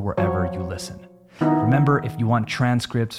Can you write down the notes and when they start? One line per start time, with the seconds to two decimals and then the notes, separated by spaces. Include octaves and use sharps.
0.17 F3 F#3 C#5
1.41 D#3 B3 D#4 E4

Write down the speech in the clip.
wherever you listen. Remember, if you want transcripts